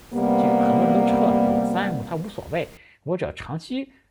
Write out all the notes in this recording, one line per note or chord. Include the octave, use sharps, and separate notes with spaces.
C3 G3 A#3 B3